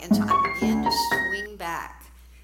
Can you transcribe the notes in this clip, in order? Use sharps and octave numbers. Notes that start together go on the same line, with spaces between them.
G#2
C#6
C7
D2
A#5
A#6